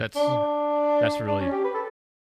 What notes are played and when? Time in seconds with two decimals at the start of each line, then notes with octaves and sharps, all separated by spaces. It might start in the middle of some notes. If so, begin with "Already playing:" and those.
0.16 D4
1.27 D4
1.40 C#4
1.51 G4
1.64 B4
1.74 A4